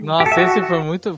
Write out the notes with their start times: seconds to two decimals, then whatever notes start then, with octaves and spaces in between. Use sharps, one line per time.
0.20 G4
0.26 A4
0.32 E5
0.37 F#4